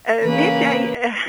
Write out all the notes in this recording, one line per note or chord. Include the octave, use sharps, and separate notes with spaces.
C#3 E3 A#3 B4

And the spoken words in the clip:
Uh, weet jy uh,